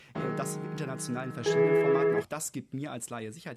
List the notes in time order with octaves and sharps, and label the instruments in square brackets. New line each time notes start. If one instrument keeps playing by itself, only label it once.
[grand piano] D#3 F#3 G#3
[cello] E3 [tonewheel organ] G#4